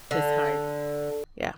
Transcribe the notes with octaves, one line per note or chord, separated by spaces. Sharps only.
D3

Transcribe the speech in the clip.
it's hard. yeah,